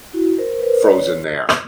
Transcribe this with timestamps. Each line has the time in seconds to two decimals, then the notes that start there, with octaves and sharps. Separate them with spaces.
0.13 E4 F#4
0.38 A#4 C5
0.59 B4
0.63 A#4 C5
0.83 D5
0.89 B4 C#5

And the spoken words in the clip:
frozen there.